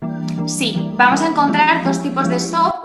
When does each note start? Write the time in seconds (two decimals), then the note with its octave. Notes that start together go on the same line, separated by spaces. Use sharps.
0.02 E3 G3 A#3 D4
0.38 E3 G3 A#3 D4
0.74 E3 G3 A#3 D4
1.11 E3 G3 A#3 D4
1.47 F3 G#3 C#4 E4 G4
1.84 F3 G#3 C#4 E4 G4
2.20 F3 G#3 C#4 E4 G4